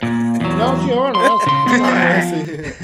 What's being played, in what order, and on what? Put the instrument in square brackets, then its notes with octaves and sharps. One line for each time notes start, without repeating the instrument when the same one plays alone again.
[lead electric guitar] A#2
E2 F#3
C6
C#3 C6
B3 C5
F3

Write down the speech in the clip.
Não, senhor, não é assim.